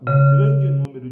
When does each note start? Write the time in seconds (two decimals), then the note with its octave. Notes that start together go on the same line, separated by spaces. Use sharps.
0.07 C#3